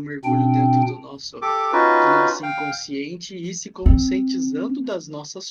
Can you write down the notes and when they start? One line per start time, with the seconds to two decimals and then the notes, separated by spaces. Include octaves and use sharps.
0.25 B2 C4 D4 G5
1.42 G4 A4 D6
1.72 C#4 D#4 F4 F#4 B4
2.43 F5 G5
3.86 C4